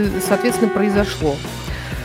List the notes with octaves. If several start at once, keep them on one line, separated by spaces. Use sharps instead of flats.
F#4 G4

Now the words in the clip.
соответственно, произошло?